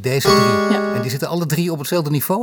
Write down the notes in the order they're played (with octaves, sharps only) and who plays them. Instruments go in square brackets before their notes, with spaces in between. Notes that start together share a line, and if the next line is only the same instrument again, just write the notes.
[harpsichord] G3 G#3 C#6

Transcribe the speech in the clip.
Deze drie. Ja. En die zitten alle drie op hetzelfde niveau.